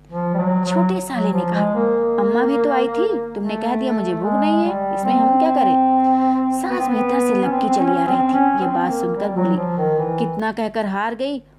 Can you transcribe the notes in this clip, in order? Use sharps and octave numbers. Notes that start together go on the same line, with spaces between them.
F3
G3
F#3
F#3
F#3
F3
G#3
A#3
A3
A3
G#3
G3
C4
C4
B3
C4
B3
C#4
C4
C4
C#4
C4
C#4
C4
A#3
G3
F#3
F3
D#3
E3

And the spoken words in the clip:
छोटे साले ने कहा अम्मा भी तो आई थी, तुमने कह दिया मुझे भूख नहीं है, इसमें हम क्या करें? सास भीतर से लपकी चली आ रही थी ये बात सुनकर बोली, कितना कहकर हार गई,